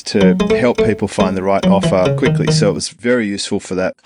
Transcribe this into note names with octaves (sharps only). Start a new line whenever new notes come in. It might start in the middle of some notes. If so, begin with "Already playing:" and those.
F#3
G#3
A3
A3
G#3
F#3
E3
C#3
D#3
D#3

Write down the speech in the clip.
to help people find the right offer quickly. So it was very useful useful for that.